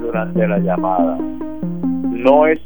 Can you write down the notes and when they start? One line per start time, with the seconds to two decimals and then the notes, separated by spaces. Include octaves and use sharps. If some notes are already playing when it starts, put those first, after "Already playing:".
Already playing: D#4
0.14 F3
0.36 F3
0.57 F3
0.78 D#4
0.99 C4
1.20 D#4
1.41 D#4
1.63 F3
1.83 C4
2.04 C4
2.25 C4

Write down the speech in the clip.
durante la llamada. No es